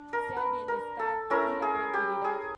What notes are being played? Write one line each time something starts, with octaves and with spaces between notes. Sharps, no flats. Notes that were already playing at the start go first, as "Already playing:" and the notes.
Already playing: D4
A#4
B4
A#4
A4
A3 C#4 E4 A#4
G#4
G4
G#4